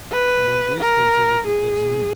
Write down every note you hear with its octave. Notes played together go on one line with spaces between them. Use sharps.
B4
A#4
G#4